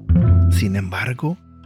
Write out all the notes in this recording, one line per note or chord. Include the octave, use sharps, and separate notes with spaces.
E2
F3
A#2
F2